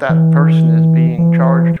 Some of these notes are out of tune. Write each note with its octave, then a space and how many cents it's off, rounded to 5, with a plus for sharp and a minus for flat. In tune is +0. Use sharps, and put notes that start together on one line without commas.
E3 -30
E3 +40